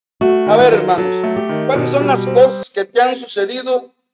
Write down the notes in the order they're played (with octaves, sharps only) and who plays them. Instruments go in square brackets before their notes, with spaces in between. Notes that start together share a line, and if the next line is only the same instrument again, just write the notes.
[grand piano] A3 [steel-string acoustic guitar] F#4
[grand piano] D#3
[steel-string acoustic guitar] F4
[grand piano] F#3
[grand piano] F#3 [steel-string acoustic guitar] A4
[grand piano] A3
[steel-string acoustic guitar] G4
[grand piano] D#3
B2
G3
C4